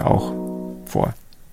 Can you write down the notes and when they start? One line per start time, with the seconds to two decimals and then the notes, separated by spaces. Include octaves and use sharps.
0.10 F#3 B3 D#4 F#4 A4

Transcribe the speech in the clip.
auch vor.